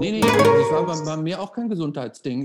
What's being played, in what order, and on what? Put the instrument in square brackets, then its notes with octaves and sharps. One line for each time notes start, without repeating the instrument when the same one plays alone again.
[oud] A#3
B4
G#4
C#5
A#4